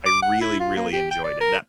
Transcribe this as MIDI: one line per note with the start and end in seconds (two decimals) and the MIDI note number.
0.06 0.21 86
0.22 0.39 78
0.41 0.58 64
0.60 0.73 65
0.77 0.88 58
0.93 1.07 67
1.11 1.19 79
1.24 1.40 74
1.41 1.55 70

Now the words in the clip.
I really, really enjoyed it. That